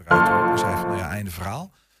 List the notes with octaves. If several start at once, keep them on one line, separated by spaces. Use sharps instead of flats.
F#1 F3 A4 C6 F6